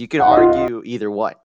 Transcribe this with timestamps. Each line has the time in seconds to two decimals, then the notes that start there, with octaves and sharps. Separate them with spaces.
0.20 F#5
0.26 D#4
0.31 D#5
0.37 F4